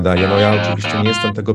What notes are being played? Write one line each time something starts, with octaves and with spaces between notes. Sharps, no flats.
D2
C4
F2
D#2
F4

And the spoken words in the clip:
daje. No ja oczywiście nie jestem tego